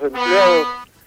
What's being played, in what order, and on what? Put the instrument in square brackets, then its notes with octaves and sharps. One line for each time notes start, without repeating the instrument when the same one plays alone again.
[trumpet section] B3